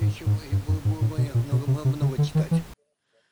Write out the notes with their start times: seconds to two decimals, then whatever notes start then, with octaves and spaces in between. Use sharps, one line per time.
0.01 G#2
0.26 G#2
0.52 G2
0.68 F#2
0.85 G#2
1.01 A2
1.18 B2
1.34 A#2
1.52 B2
1.67 C3
1.85 C3
2.02 C#3
2.18 D3
2.35 D#3
2.51 E3